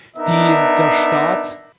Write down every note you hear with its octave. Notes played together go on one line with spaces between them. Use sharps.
B3 D4 D#4 A#4 E5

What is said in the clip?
die der Staat